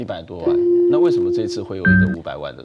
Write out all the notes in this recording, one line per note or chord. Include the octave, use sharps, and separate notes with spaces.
F4
C2 G2 F#3 G6